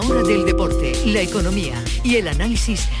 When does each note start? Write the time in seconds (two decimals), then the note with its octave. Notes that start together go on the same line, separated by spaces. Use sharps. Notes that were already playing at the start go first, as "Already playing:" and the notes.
0.08 F2 E4 F#4 C5 D6 D#6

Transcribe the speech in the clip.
hora del deporte, la economía y el análisis